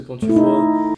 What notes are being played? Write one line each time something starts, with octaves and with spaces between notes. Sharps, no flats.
A3
E4
D#4